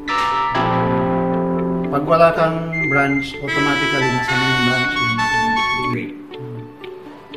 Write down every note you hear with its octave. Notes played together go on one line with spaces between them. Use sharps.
A#5 D6 E6 A6 B6
F3 C4 G4 E5 B5 G#6
C7
E4
A5
F#4
C#6
A5
C#6